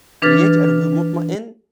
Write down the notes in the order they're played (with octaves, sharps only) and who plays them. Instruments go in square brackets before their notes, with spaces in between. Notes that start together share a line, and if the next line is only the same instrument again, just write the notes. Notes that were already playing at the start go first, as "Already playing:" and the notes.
[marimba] E3 D4 B4 F6 A6